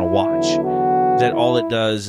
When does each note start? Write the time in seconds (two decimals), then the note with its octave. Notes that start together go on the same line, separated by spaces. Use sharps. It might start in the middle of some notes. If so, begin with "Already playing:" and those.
Already playing: E4
0.27 E2 D3 F#3 B3
0.61 F#4
1.30 E4